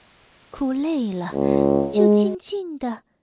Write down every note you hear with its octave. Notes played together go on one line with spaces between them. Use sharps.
C#2
G#3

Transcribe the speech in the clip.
哭累了，就静静的